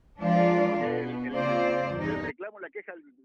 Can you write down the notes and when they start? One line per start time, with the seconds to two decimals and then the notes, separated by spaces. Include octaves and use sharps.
0.19 F3 G#3 D4 F4 A#4 D5
0.82 B2 B3
1.34 C#3 A#3 C4 F4 C5 D5
1.92 E2 G2 C3 D#4